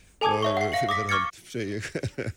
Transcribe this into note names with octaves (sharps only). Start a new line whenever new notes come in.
A4 G#5 A5 D6 D#6 G#6
C#5 E5 C#6
F#5 C7
F5 A#6 C#7 F#7
D6 D#6 A#6 B6
C#6 D6 F6 G#6 A6 C#7